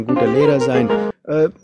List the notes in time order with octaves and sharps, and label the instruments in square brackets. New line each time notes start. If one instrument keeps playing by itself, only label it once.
[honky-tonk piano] D4
[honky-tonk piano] C4 [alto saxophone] F4
[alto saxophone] G4
G#4
C5
A#4
A#4
[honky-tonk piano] A#3 [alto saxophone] G#4
[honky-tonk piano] G#3 [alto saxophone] A#4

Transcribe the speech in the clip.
ein guter Lehrer sein. Äh,